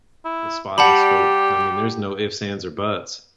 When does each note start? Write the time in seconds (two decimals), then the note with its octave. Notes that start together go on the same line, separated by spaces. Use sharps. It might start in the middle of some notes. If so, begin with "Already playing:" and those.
0.25 E4
0.78 G3 G4 F#5 A5 B5